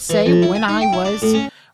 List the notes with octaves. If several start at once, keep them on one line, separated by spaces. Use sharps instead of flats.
E3
F2
E4
G#5
D#4
G5
E4
D4
A2
C#4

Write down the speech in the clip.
say when I was